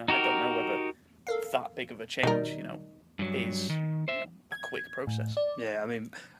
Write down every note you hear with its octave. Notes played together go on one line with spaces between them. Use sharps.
D#4 F#4 G4 A#4
A4 A#4 F5
B2 D#3 G3 D#4 A#4
G2 F#3
D#3
C5 E5
G#6
A2
D5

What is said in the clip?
And I don't know whether that big of a change, you know, is you know a quick process. Yeah, I mean,